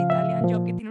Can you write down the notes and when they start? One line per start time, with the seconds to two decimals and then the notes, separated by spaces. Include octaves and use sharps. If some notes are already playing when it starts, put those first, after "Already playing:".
Already playing: C#3 F3 F5
0.10 E5
0.41 A#2 F3